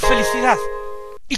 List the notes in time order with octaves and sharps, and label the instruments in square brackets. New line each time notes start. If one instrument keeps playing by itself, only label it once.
[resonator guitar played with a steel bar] G#4 A#4 C5 D#5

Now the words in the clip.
felicidad. Y